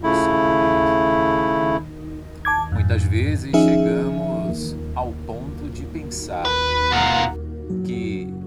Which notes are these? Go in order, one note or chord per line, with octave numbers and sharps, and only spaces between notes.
C#3 A3 E4
A5 D6 G#6
F2 G#2
F3 C#4 D#4 G#4 E5
B4
B2 F4 F#5 A#5